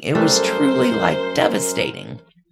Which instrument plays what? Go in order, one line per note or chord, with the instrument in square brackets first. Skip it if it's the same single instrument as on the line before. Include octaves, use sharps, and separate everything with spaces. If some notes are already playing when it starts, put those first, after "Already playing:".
[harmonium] F#2 A#4 [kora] G3 A3 D4 [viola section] C5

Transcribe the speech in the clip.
It was truly like devastating.